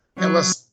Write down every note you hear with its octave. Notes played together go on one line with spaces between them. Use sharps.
F#3